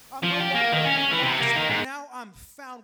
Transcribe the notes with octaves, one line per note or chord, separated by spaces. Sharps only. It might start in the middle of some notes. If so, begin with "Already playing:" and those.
F3
G4
A#3
D#3
C#4
C#4
E3
C3
A#3
D#3
G#2